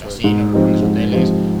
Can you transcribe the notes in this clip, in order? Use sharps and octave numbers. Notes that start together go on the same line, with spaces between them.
G#2
F3 C4 D#4 G4
G#2
F3 C4 D#4 G4